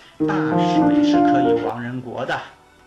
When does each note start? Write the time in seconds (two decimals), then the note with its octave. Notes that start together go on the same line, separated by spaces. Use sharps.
0.20 D#3
0.52 F3
0.76 D#4
0.82 D4
1.13 F4
1.45 A#4